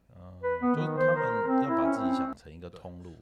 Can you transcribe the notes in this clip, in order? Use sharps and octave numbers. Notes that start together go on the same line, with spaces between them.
B4
B3
D#3
C5
A#4
C4
E4
C#4
C4